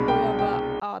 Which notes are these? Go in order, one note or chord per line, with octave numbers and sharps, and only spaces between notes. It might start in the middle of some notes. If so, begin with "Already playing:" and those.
Already playing: C2 B2 G#3 D4 B5
G5
G5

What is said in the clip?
och jag bara, ja